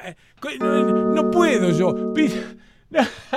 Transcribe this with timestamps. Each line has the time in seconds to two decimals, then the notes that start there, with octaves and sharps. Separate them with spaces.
0.60 G3 A#3 F#4 A4 D#5 D#6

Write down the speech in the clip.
no puedo yo.